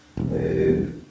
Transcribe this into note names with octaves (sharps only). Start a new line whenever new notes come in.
E1 C2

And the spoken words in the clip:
yy,